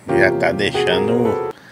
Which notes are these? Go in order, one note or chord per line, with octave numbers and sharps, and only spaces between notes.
E2 C3 F3 A#3 C#4 F4 G4
F#4 G#4
G#4 A#4
A#4 C5
A4 B4